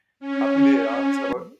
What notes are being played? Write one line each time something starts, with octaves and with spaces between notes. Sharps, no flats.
C#4